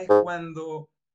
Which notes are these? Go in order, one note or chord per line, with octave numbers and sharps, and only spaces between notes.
G#2